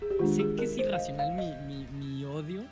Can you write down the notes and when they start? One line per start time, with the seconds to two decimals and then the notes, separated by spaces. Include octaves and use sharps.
0.02 G#4
0.11 G4
0.19 D#3 G#3 D4 F4
0.39 G#4
0.59 A#4
0.79 C5
0.93 F5
0.99 D#5
1.19 F5
1.38 D#5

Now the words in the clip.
Sé que es irracional mi, mi, odio.